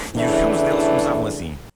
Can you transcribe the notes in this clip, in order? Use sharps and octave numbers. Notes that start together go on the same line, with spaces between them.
E2 A2 C#3 E3 A3 D4